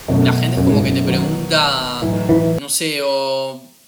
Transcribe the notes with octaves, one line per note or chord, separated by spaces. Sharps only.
F#2 B2 F#3 A3
F#2
G#2
F#2
D#3 F#3 B3 F#4
A2 E3 F#3 A3 D#4
E3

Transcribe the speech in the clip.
la gente es como que te pregunta, no sé, o